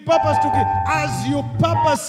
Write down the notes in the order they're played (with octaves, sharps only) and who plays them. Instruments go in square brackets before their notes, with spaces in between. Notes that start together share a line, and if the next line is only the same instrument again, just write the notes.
[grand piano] G5 A5
[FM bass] G#2
[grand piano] G5 A5
[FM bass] G2 [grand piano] G5 A5
[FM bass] F#2
C3
A#2
B2
A#2
A2
G#2
[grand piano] G#5 A#5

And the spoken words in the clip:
purpose to give, as you purpose